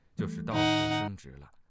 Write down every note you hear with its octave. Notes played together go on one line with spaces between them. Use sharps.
E3 G3 A3
A2 D#3 D#4 F#5